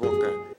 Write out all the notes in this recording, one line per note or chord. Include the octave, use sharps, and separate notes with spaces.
G#4